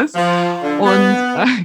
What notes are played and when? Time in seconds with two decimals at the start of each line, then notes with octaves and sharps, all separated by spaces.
0.15 F3
0.62 D3
0.85 B3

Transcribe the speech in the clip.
ist. Und äh,